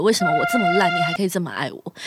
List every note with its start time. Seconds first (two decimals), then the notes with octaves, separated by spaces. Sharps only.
0.20 F5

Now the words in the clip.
为什么我这么烂，你还可以这么爱我？